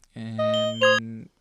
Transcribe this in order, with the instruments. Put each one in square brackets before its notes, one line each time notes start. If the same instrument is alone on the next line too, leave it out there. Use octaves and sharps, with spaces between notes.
[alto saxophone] D#5
[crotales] G7
[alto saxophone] C5 [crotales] D#6 G#6 F7